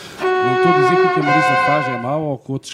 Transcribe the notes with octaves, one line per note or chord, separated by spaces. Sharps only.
F#4
C5 F#5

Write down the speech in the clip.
Não estou a dizer que o que a Marisa faz é mau ou que outros